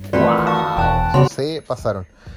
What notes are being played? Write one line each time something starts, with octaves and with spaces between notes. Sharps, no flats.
D#3 E3 A3 C4 F4 F#4 B4 D5
F5 A5 C#6
E1 E2 G5 A5 F#6
C#3 B3 F#4 D5 C6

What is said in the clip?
¡Wow! Se pasaron.